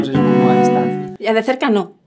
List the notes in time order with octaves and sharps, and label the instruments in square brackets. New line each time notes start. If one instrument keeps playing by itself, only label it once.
[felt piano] D3 [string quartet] G3 F#4 [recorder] A#3 [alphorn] B3